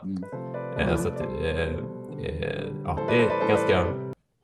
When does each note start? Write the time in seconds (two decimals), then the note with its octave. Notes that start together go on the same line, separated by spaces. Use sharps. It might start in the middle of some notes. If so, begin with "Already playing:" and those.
0.23 B4
0.32 C3 F3 A3 A4 C5
0.54 B4 D5
0.76 C3 F3 A3 B4 D5
1.16 D5
1.20 B2 G3 A4 C5
1.64 B2 G3
2.09 D3 G3
2.52 D3 G3
2.97 A2 E3 G3 A4 C5
3.08 B4 D5
3.19 A4 C5
3.30 B4 D5
3.40 A2 E3 G3 A4 C5
3.55 B4 D5
3.85 G3
3.90 C3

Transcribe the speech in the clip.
Mm. Mm. Så att, eh, ja, det är ganska,